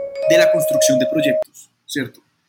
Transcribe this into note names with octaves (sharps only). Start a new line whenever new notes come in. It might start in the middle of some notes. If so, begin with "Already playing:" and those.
Already playing: C#5
C#5
D#5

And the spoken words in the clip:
de la construcción de proyectos, ¿cierto?